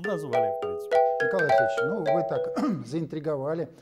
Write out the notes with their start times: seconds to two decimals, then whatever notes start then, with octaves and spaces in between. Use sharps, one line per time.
0.04 G#4 A6
0.33 B4 E5 G5
0.62 G#4
0.92 B4 E5 G5
1.20 A#4 G#6
1.39 G6
1.49 C#5 E5 G5
1.58 F#6
1.77 A#4 F6
2.06 C#5 E5 G5
2.35 B4